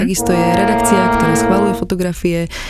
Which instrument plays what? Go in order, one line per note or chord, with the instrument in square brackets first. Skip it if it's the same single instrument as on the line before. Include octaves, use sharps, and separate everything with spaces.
[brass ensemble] A2 A#3